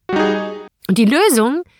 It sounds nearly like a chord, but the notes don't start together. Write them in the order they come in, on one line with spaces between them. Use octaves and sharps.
F#4 G3 D#4 G#4